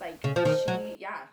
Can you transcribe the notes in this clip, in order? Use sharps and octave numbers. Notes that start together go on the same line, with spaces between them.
C#3
F3
D#3
F#3